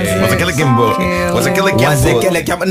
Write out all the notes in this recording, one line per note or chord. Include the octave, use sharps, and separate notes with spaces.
E5
D6
C4
D5
G3
F3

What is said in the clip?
Was aquele que ambote. Was aquele que ambote. aquele que ambote.